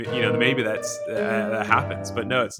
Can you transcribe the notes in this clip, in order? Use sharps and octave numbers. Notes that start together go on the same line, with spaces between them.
A#2 D#3 B3
D5
G#3
E2 G2 E4